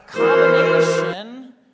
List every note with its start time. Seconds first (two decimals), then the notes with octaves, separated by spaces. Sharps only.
0.16 E3 F#4 A#4 C5